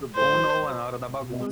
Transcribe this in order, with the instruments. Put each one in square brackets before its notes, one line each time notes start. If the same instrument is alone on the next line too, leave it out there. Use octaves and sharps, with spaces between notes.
[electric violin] C5